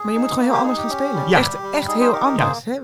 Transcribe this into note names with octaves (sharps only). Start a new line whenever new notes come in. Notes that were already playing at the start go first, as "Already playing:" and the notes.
Already playing: G#4
D#4
A#3
G4
D#4 G#4
G4
C#4
G3
G3
G3
D#4 G#4
G#4 C5
D#4 G4 A#4
G4 A#4
A#3 G#4 C5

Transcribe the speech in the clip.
Maar je moet gewoon heel anders gaan spelen. Ja. Echt, echt heel anders. Hè?